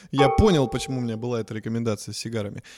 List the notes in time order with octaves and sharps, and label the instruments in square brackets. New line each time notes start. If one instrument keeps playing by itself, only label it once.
[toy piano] G4 A4 A#4 G5 G#5 C#6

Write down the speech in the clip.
Я понял, почему у меня была эта рекомендация с сигарами.